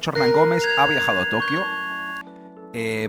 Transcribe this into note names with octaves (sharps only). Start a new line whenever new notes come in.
A#4 F#6 A#6 C7
G6 G#6 F7
C#6 G6